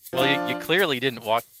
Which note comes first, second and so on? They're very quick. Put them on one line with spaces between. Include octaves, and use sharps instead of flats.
F3 F4 D4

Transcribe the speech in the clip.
Well, you, you clearly didn't walk